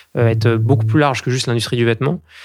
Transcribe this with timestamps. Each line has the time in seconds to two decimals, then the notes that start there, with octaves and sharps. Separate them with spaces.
0.21 A2
0.32 A2
0.42 A2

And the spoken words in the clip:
euh, être beaucoup plus large que juste l'industrie du vêtement.